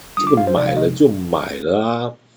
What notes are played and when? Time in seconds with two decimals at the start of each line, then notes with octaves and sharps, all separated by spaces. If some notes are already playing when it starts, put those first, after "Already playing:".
0.17 G3 D4 F4 D#6
0.27 D6
0.37 F5
0.47 C5
0.57 C3 F3 G#3 D#4 D5
0.67 F5
0.77 D#5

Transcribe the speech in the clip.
这个买了就买了啊。